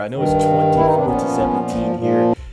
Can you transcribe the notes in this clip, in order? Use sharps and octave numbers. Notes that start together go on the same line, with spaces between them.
G2 D#3
E4
D#4
D4
A#2 F3 B3 C#4
A#2 F3